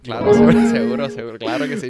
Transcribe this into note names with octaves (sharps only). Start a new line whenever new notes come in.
E4
G#4
A#3